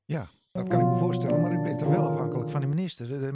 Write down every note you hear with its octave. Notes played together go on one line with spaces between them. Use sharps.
F#3
B2 F3 F#3 F4
A#3 D4 D5
D3 D#3 C#4 F4 G#4 A#4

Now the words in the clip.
Ja, dat kan ik me voorstellen, maar u bent dan wel afhankelijk van de minister.